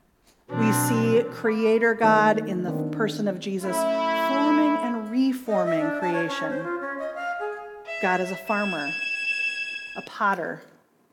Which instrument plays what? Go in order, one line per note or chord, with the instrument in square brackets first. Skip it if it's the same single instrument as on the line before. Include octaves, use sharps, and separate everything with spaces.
[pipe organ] B2 E3 F#3 [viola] C4 D4
[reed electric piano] F5 B5 D6
D#3 F#3 A3 A#3 D#4 C#5
D#3 B3 C4 D4
[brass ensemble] F#3 A3 C#4 E4
[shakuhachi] D#5
E5
D4
A5
C#5
C#4
C5
F4
C#4
D#5
F5
G#4
[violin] E5
G#6 E7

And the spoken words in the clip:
We see Creator God in the person of Jesus forming and reforming creation. God is a farmer, a potter,